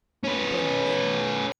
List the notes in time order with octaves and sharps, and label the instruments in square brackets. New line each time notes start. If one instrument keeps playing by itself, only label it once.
[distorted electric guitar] C#4 B4